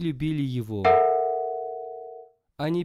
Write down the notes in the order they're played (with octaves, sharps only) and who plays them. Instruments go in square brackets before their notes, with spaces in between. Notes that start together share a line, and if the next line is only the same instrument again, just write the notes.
[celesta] A4 A#4 E5 F#5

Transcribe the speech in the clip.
любили его. Они